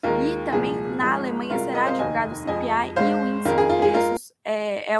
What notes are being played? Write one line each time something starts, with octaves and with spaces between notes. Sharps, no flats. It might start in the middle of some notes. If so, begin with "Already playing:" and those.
D#2 D#3 G#3 F4 A#4
C2 A#2 F3 G#3 G#4
G#1 G#2 F3 G#3
C2 C3 G#3 F4 A#4
A#4 D#5
C5 F5
F1 D#2 D#3 D#5 G#5
F2 F3 G#3 D#5 G#5
G#1 G#2 G#3 C5 F5
F2 D#3 G#3 F4 A#4
G#4
F4
G#4
G#3 F4 A#4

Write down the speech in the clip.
E também na Alemanha será divulgado o CPI e o índice de preços, é, é,